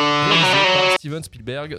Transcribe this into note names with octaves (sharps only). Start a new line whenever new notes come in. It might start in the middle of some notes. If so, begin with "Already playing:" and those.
Already playing: D3
E3
F#3
G3
F#3